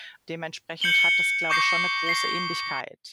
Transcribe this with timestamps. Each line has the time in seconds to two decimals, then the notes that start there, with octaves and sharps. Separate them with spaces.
0.81 G6 C#7 F#7 G7
1.50 C#6 D6 G6 A#6 C7 C#7
2.07 C7 G7